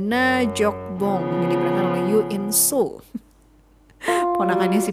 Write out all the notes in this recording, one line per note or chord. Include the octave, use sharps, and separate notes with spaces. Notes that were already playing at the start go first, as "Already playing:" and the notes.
F#2
C#3 F3 B3
F4
F#3 G3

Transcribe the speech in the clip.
Na Jokbong yang diperankan oleh Yu In Soo. ponakannya si